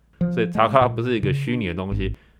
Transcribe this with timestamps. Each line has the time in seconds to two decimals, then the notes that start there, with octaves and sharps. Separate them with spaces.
0.21 F3
0.55 G#3
0.81 A#2
1.23 C#3
1.48 D4
1.92 G#1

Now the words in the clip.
所以查克拉不是一个虚拟的东西，